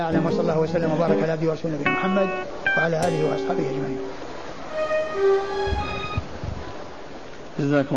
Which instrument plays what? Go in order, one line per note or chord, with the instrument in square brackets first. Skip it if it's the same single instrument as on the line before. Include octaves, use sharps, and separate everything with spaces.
[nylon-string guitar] D3 E3 F#3 C#4 D4
E3 G#3 C4 A#4
F3
D#2 E3
F3 B3 D4 A#4
G#3 D4 G4 A#4 B4
[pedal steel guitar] F#4
G5
[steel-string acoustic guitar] C#4 G4
[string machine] D#5
G4
G#5
D#6